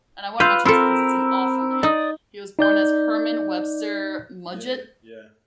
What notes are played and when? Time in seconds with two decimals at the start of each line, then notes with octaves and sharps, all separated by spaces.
0.40 F4 B4 F5 E6 G6
0.65 C4 F4 A4 A#4 B5 E6
1.83 D#4 D5 D#6
2.59 D#4 D5 G6